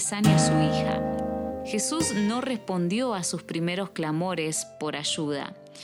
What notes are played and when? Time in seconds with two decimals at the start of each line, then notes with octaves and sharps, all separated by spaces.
0.24 D#2 D#3 G#3 C4
2.00 A#4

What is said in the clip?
sane a su hija. Jesús no respondió a sus primeros clamores por ayuda.